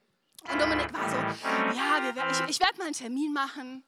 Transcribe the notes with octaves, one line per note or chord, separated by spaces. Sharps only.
D2 G#2 E4 F4 B5
A2 D#3 E3 G3
F#3 G3 A3 C4 C#4 D#4
F4 G4 A#4 A#5
E3 C4 B4 C5 F6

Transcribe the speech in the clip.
Und Dominik war so, ja, wir, ich, ich werde mal einen Termin machen,